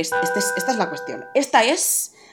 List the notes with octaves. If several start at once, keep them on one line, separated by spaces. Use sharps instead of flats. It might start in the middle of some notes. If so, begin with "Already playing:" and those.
B4 G5 B5 F#6 G6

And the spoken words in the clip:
este esta es la cuestión. Esta es,